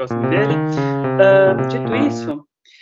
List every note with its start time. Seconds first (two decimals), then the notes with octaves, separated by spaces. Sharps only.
0.10 A#2
0.23 C3
0.36 C#3
0.50 D#3
0.77 C#3
1.04 C3
1.31 C#3
1.47 A#2
1.58 C3
1.85 A#2
1.92 A2
2.00 A#2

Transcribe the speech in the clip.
muito dele. Uh, dito isso,